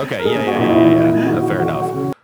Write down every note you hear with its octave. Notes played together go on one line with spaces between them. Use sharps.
A#4
A#3 G#4
F#4
A#2 D#4
E4
A#3 E4
D#4
D#3 F#4
F#4
F#3 F#4
F#4
C#3